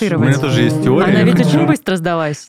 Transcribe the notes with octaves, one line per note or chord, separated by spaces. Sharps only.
D3
C3
D#3
G3
D#3
F3
D#3
D3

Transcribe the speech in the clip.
Думаешь, у меня тоже есть теория. Она ведь хочу... очень быстро сдалась.